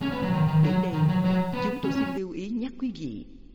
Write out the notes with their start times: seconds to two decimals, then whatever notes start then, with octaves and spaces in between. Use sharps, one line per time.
0.02 C#4
0.12 B3
0.22 F#3
0.33 D#3
0.47 D#3
0.63 F#3
0.93 D#3
1.08 F#3
1.24 F#3
1.54 B3
1.84 C#4
1.95 C#4